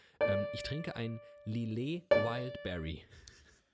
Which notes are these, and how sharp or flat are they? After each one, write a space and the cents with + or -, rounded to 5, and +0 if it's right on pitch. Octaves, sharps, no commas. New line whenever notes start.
D5 -10
D5 -20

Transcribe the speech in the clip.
Ähm, ich trinke ein Lillet Wild Berry.